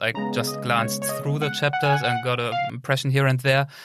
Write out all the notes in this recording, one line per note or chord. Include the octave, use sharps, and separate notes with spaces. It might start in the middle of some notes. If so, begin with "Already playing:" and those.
C#3 G#3 B3 A#5
D#5
C#5
C#5
D#5
F#5
F#5
G#5
F#5
F#5
F5